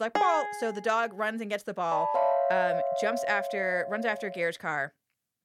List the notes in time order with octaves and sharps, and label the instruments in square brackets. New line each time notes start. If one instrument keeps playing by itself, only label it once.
[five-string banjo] G#4
[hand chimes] D5 A5 B5
C#5 E5 F5 C6